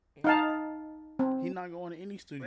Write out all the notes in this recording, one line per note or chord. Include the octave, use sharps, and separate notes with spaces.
D#4 F5 A5
C4